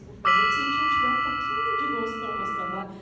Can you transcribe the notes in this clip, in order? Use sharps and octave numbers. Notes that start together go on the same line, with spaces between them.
D6 E6 F6 B6 D#7 F#7